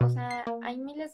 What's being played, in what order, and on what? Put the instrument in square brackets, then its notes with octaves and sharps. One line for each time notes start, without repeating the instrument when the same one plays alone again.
[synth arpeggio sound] B2
C7
A#3